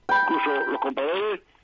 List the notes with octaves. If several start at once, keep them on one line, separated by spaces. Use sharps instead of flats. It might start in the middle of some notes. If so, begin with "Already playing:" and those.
G5 B5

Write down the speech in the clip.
incluso los compradores